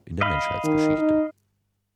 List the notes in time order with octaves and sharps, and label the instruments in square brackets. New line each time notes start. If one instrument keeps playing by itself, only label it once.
[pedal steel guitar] D#5 F5 B5
[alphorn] D#3
D#4